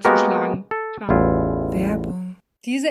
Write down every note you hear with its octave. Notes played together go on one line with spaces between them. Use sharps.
G#3 A#3 B3 F#4 G4 A#4
A4
A1 E2 E4 F4